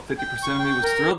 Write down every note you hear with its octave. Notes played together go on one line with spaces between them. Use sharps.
G5
C#6
G5
A#4